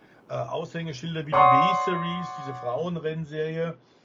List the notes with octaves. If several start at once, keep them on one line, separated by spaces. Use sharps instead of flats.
C#5 D5 F#5 C6 C#6 D#6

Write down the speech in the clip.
äh, Aushängeschilder wie die W-Series, diese Frauenrennserie,